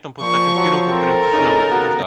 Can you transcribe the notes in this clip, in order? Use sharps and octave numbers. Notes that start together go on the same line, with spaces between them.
A#2 F3 C#6
F#3
C4 A4 A#4
F2 A2 C#3 D#4
D#3 B3 F#4